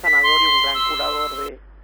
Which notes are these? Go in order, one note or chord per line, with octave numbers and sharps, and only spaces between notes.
B6
C6
E6